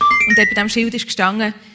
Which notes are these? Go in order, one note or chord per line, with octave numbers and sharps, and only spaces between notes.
D6
C7
D7
A#6
B6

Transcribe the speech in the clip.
Und dort bei diesem Schild ist gestanden,